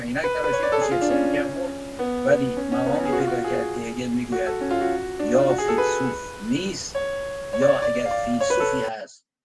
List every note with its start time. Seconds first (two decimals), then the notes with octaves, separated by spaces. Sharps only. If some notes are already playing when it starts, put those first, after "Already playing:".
0.24 B4
0.44 B4
0.53 C#5
0.63 D5
0.72 A4
0.82 G#4
0.92 F4
1.02 D4
1.10 C#4
1.99 B3
2.27 B3
2.57 C#4
2.72 C#4
2.86 B3
2.96 C#4
3.05 G#4
3.12 F#4
3.20 F4
3.27 F#4
3.44 G#4
4.32 F#4
4.46 A4
4.61 C#4
4.71 F4
4.81 F#4
5.19 D4
5.34 F4
5.49 F#4
5.58 G#4
5.68 A4
5.78 B4
6.95 C#5
7.53 C#5
7.62 D5
7.68 C#5
7.82 D5
8.05 F5
8.11 D5
8.41 C#5
8.50 B4
8.60 A4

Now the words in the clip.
عینک تراشید تو 40 سالگی هم مرد. ولی مقامی پیدا کرد که هگل می‌گوید یا فیلسوف نیست یا اگر فیلسوفی هست